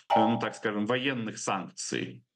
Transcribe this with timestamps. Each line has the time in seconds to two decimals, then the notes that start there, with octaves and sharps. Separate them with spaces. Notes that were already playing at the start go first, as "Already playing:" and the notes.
0.10 D5 E5 G5 G#5 A#5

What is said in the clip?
ну, так скажем, военных санкций.